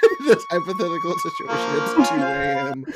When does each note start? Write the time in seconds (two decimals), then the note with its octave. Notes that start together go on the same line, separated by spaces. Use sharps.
0.02 C#6
1.48 F3 A#3
1.98 F4 C#5 G#5
2.19 C5 F5
2.54 B5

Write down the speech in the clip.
this hypothetical situation. It's 2 a.m.